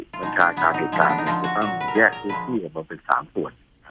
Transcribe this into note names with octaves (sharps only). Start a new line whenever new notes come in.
F4
B2 G#3 D#4
D4
A#2 F#3 B3
D#4
D3 F3 G#3
B3
D4
D#4
D3 F3 G#3 F4
F#4
A#2 F#3 F#4
B4
A#4
A#2 F#3 G#4
A#4
D3 F3 G#3 B4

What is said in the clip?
บัญชาการเหตุการณ์เนี่ยจะต้องแยกพื้นที่ออกมาเป็นสามส่วน